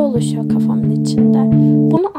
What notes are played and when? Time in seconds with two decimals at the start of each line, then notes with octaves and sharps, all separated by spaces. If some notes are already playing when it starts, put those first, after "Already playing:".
Already playing: A3
0.16 D3
0.50 A3
0.83 D3
1.18 A3
1.52 D3